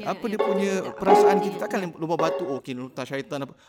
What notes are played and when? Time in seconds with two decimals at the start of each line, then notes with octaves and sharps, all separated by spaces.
0.39 A4 C#5
1.07 D4 F#4 G#4
2.19 C#5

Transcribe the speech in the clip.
punya Apa dia kita punya yang perasaan kita kita? Takkan lomba batu oh okey lontar syaitan apa.